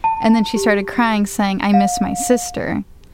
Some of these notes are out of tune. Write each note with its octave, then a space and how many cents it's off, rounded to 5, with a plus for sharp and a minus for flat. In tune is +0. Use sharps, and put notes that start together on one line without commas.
A5 +25
G4 +10
F5 +35